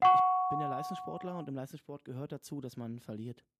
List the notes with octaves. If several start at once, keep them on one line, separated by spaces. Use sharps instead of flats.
F#5 C#6